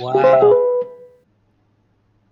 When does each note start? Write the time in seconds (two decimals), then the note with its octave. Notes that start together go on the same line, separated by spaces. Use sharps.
0.15 G4
0.24 C5
0.33 E5
0.42 G#4
0.51 B4